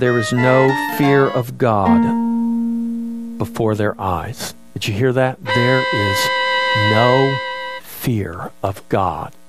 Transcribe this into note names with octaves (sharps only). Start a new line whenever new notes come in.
D#5
A3 F5 A5 B5
D4 A5 A#5
A3 A#3
G3 C#5 F5
B5
A#3 A#4
C5 B5